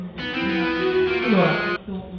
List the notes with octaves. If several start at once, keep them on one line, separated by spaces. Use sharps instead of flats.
B3 D#4
C4 E4
B3
F#4
F#4
A#3 F4
A3
G#3